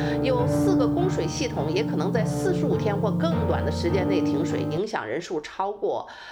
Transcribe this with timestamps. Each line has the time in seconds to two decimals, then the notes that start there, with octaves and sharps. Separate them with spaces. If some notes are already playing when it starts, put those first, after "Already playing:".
Already playing: D2 C3 D#3 A#3
0.38 G2 D3 G3 D4 F4
0.97 D#2 D#3 A#3 D#4
1.56 C3 F3 A#3 D4 F4
2.14 D2 D3 F3
2.72 G#2 F3 A#3
3.31 F2 D#3 G3 A#3
3.87 G#2 D#3 A#3 D4
4.49 G#2 G3 C4